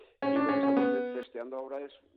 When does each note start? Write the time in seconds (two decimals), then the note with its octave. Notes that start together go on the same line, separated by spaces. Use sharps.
0.22 C#4
0.36 D4
0.49 C#4
0.63 C#4
0.77 B3